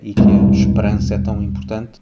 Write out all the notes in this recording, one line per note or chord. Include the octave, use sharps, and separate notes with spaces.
E1 C2 G2 G#3